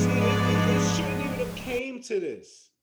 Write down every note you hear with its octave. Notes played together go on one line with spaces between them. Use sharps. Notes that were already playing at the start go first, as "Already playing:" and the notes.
Already playing: G#2 F3 G#3 B3 D4
D5